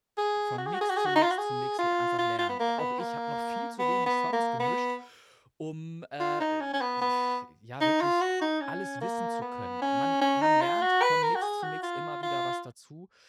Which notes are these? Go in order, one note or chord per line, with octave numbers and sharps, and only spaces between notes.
G#4
F#4
G#4
F#4
G#4
F#4
G#4
F#4
D#4
F4
F#4
G#4
F4
F4
F4
B3
A#3
B3
A#3
B3
B3
A#3
B3
F4
D#4
C#4
C#4
B3
B3
D#4
F4
F#4
D#4
C#4
A#3
B3
C#4
C#4
D#4
F4
F#4
B4
A#4
F#4
G#4
F#4
F4
F4